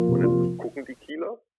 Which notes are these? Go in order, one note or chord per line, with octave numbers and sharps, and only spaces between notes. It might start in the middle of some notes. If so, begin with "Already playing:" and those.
Already playing: F3 A#3 F4
C3
F3 A#3 F4